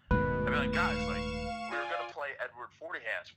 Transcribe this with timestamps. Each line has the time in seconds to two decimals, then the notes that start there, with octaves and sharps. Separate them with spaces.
0.11 D#1 G#2 B2 D#3 A3 B4
0.73 F5 C#6 E7
1.71 F4 D5 G#5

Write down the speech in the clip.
I'd be like, guys, like, we were going to play Edward Forty Hands.